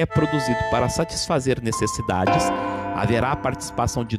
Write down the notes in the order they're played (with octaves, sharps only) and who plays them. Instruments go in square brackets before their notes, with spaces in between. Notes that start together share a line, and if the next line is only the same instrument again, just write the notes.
[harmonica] A4 E5
[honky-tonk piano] C6
[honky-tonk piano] G2 [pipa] C4 F4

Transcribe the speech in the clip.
é produzido para satisfazer necessidades, haverá a participação de